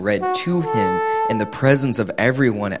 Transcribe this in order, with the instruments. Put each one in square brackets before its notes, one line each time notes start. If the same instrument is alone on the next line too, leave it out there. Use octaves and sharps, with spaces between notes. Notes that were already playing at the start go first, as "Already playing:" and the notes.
[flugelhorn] F#4
A4